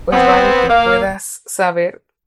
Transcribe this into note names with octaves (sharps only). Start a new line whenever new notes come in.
B3 C4
A#3 F5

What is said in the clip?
Pues va de que puedas saber